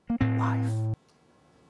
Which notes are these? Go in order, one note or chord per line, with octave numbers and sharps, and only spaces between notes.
A#3
A2 C4